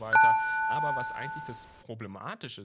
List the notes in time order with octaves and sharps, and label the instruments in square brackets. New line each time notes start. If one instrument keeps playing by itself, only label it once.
[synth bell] A5 F#6